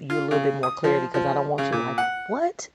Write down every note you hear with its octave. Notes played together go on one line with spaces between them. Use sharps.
F4
C#3
D#6
F3
F3
C#3
A#2
F#5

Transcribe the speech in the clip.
you a little bit more clarity because I don't want you like, what